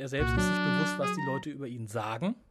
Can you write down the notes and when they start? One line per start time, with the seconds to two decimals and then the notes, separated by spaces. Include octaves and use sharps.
0.19 C2 A#2 F#4
0.37 F#3 D4
1.03 G#4
1.18 A#5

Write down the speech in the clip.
Er selbst ist sich bewusst, was die Leute über ihn sagen.